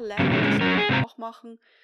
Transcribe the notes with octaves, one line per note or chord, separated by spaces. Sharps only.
G2 C#3 F#3 G3 B3 C#4
B2 D#3 F#3 G3 A3 C#4
A#2 D3 G#3 C#4
F#3 C#4 A#4
G#4
G#2 C3 C4 C5 F5 A#5